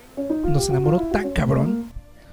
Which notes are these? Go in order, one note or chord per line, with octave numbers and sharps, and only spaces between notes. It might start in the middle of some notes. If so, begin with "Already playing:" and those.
C#4
D#4
F4
G4
F#4
F4
E4
F#4
C#4
A3
A3
A#3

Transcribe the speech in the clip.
nos enamoró tan cabrón